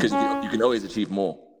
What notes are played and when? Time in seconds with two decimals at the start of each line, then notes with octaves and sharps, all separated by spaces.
0.11 C#4